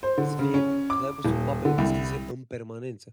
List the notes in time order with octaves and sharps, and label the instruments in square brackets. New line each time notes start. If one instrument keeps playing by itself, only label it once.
[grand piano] C5
D3
C#3
C#4
D6
D#1
D3
C2